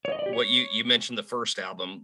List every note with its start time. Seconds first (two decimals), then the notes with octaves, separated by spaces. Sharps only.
0.05 C#5
0.12 D#5
0.19 D5
0.26 G4
0.33 C#5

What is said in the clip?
what you you mentioned the first album?